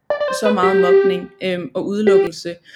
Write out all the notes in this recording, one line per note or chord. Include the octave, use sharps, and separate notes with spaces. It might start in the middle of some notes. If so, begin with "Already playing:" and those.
D5
D5
C5
B4
G4
G4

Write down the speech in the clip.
så meget mobning øh, og udelukkelse,